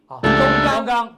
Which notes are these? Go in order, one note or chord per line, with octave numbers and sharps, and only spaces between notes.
C#2 A3 A#3 D4 G4 A4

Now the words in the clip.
啊，中钢。